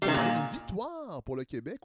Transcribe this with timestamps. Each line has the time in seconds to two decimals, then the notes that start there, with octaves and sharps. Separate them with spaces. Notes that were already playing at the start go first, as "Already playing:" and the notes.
0.02 G3
0.08 D#3
0.14 A#2